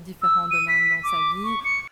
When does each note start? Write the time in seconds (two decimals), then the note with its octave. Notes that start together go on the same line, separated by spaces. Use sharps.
0.22 E6
0.51 D#7
0.68 B6
1.04 D6
1.44 C#6
1.65 C#7